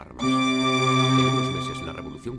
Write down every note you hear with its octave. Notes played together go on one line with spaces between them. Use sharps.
C3 D6